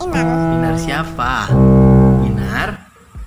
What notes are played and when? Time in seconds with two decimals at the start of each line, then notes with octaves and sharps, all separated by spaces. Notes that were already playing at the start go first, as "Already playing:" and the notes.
0.13 E3
1.49 C2